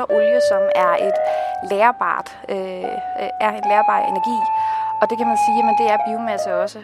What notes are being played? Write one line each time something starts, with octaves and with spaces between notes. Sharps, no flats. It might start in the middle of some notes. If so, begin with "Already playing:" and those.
D5
D#5
F5
F#5
G5
F#5
G#5
A5
A5
A5
G#5
G#5
A5
G#5
G5
F5
D#5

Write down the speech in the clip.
og olie, som er et lærbart, øh, øh er en lærbar energi. Og det kan man sige, at det er biomasse også.